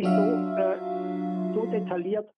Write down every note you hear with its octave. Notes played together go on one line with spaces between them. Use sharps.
F#3 D4 F4 F#4 E5 F5